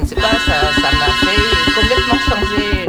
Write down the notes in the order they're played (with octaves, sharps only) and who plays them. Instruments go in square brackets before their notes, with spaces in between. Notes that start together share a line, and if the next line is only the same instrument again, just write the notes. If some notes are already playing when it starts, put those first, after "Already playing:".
[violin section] C6 E6 F#6 G#6 A#6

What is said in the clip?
ne sais pas, ça m'a fait complètement changer